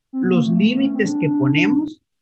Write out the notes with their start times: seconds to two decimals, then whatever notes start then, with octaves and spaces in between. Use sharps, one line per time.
0.13 C4
0.23 B3
0.33 A#3
0.44 A3
0.75 B3
0.84 C#4
0.95 C4
1.05 D4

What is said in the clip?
los límites que ponemos,